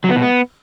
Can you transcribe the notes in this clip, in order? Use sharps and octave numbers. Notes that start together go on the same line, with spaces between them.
F#3
B3
B2
B3